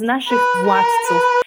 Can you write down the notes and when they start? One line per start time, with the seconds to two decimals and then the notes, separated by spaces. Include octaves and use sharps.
0.28 B4
0.67 A#4
1.07 B4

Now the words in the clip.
naszych władców